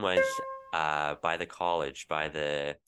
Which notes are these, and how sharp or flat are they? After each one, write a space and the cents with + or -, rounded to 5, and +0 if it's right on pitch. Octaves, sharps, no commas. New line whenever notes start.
C5 +30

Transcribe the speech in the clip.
was uh by the college, by the